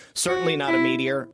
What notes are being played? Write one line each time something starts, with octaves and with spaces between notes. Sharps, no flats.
F#4
E4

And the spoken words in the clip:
Certainly not a meteor.